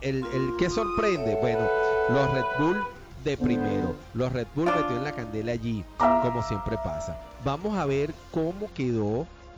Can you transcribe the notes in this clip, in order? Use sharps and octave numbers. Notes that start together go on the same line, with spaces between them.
A#3 F4 C6
D#6
A4 C#5 E5 F#5
B4
D3 B3 C5
D4 F4
E5 F5 A#5 D6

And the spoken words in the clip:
El, el que sorprende, bueno, los Red Bull de primero. Los Red Bull metió en la candela allí, como siempre pasa. Vamos a ver cómo quedó